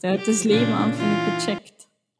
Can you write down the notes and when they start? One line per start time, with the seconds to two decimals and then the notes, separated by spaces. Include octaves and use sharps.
0.17 G4
0.49 A#2 C#3 D4
0.98 E3 F4